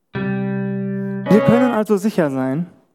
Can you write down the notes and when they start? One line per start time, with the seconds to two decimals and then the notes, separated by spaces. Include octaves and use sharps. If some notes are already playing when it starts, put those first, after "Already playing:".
0.15 C3 G3
1.26 B3 C#4 D#5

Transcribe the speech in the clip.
Wir können also sicher sein,